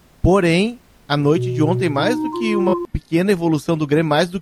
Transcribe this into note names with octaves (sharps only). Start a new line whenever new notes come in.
B2
D#4
F4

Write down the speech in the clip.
Porém, a noite de ontem, mais do que uma pequena evolução do Grêmio, mais do